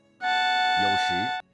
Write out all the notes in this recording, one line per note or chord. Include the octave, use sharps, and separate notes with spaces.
F#5 A5